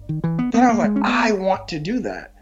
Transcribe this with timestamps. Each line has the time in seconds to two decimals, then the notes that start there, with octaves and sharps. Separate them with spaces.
0.09 D#3
0.24 E3
0.39 B3
0.54 B3
0.69 A#3
0.84 G#3
0.96 C#4
1.07 B3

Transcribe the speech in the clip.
then I was like, I want to do that.